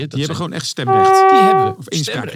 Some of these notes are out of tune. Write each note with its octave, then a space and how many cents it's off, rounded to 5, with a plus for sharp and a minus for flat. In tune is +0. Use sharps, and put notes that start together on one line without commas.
G4 -40